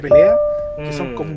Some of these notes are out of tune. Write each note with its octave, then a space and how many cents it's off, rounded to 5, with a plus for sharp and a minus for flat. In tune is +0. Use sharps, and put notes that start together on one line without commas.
D5 +15